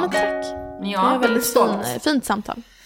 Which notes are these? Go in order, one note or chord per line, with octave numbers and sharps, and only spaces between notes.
C#4 F#4 D#5 G#5
A#4 B4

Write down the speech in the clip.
men tack. Ja, det var väldigt fin, fint samtal.